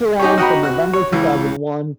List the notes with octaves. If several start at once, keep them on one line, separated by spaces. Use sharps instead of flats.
D#4 G4 G#4 C#5
F#4 D#5 F#5 G5 A#5 B5
F#4 F#6
C#5
C#2 E3